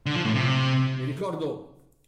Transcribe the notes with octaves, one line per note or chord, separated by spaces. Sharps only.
D3
F3
A2
C3